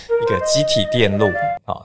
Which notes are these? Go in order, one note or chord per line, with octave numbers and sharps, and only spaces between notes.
A#4
C5
D#5
D#5
D5
F5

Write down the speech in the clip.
一个机体电路哦。